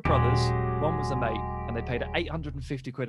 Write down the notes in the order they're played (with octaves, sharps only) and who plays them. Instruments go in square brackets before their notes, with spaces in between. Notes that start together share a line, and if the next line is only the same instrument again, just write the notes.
[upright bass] D#1 [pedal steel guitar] F#3 G#3 G4